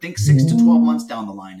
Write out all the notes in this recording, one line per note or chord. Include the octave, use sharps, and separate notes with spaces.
G#2
D3
C3
E3
A#3